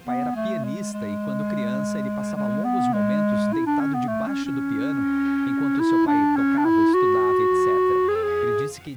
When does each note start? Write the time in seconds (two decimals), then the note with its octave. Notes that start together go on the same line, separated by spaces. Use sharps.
0.07 B3
0.36 A3
0.64 G#3
0.93 G#3
2.36 G#3
2.64 B3
2.94 G#3
3.53 E4
3.67 D4
3.80 C#4
3.94 B3
4.08 A3
4.27 C#4
4.46 C#4
5.80 E4
6.08 D4
6.37 C#4
6.58 D4
6.65 E4
6.94 F#4
8.09 G#4
8.16 A4
8.23 G#4